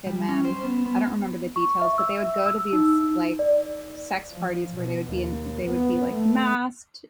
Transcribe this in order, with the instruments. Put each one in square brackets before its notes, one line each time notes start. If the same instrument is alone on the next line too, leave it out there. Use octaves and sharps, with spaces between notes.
[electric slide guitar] G3
C#4
C5
B3
B3
[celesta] C#6
E5
E6
E6
D#4
D5
[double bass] F3
B2
D#2
B3
A3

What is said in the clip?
Kidman. I don't remember the details, but they would go to these like sex parties where they would be in they would be like masked